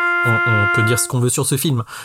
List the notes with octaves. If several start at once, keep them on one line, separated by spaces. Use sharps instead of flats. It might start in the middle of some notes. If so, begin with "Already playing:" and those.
Already playing: F4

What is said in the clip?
on, on peut dire ce qu'on veut sur ce film,